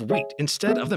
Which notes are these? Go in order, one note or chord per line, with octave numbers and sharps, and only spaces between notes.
G#4 C#5 E5 G#5
B3 G#4 E5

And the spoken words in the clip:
wheat instead of the